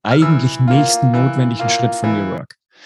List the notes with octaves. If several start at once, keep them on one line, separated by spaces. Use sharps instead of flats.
F6
E3 E6
A#3 F4
E3
A#3 F4
E3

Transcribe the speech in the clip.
eigentlich nächsten notwendigen Schritt von New Work.